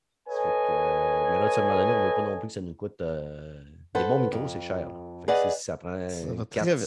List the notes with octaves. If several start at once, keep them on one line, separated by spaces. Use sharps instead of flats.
A4 B4 C#5 D#5 G#5
A4 B4 C5 F#5
F2
G#4 B4 D5 D#5 F#5